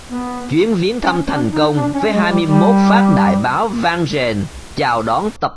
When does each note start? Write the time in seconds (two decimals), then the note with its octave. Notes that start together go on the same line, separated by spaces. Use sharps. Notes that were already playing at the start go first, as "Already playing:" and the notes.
0.09 B3
1.04 C#4
1.27 D4
1.52 D#4
1.75 D4
1.93 C#4
2.11 G#3
2.28 G3
2.47 G3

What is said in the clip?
chuyến viếng thăm thành công với 21 phát đại báo vang rền chào đón tập